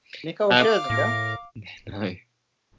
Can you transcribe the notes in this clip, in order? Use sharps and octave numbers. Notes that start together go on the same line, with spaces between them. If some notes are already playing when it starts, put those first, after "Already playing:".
F5 D6
A2 A#4